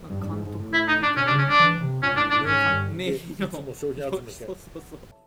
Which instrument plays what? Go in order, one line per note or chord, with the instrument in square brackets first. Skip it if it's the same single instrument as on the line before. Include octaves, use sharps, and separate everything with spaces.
[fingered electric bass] G2
G2
G#2
G#2
A2
[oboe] E4
D#4
D4
[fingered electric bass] B2 [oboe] C#4
[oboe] D4
[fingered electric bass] C#3
[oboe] C#4
D4
[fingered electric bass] E3
C3
[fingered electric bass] A#2 [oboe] C#4
[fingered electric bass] A2 [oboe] D4
[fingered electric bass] A2 [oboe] D4
[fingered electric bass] G#2 [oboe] C#4
[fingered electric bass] G2